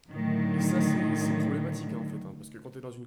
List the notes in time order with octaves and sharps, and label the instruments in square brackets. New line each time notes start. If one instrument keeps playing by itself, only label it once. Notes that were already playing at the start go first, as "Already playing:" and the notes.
[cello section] A2 D3 D#3 F#3